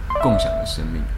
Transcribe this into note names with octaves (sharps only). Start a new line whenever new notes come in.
C6
D5
E5